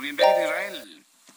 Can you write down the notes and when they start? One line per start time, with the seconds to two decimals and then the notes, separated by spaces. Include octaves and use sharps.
0.19 C5 D5 D#5 G5 A#5